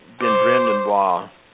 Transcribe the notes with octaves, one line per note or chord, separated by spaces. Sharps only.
C5 D6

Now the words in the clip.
been drinned and while